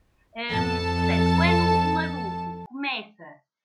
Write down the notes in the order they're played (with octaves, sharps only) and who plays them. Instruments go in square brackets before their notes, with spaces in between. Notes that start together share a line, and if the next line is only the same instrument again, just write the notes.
[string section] F2 A4 A5